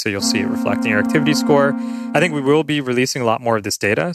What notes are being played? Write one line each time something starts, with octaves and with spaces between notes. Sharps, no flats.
A#3 C4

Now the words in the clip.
So you'll see it reflecting your activity score. I think we will be releasing a lot more of this data.